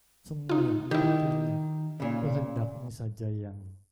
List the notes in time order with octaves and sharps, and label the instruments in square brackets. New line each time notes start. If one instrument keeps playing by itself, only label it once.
[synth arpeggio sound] D#4 F4
[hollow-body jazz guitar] D#3 [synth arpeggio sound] E4 G4
[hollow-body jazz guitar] A#2 C#3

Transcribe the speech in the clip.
semua yang Engkau punya, kehendakmu saja yang